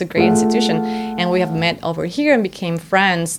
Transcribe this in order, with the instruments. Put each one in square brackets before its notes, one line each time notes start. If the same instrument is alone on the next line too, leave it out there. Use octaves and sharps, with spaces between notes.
[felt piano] A3 F4 G#4 F#5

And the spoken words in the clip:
a great institution, and we have met over here and became friends.